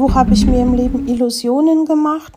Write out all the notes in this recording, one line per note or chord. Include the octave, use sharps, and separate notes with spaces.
F#3
G#3
C#4
B3
C#4
C#4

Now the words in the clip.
Wo habe ich mir im Leben Illusionen gemacht?